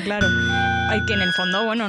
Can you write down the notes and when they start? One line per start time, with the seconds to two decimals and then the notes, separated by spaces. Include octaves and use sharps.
0.21 F2 A#2 F#6
0.51 G5
1.14 G#6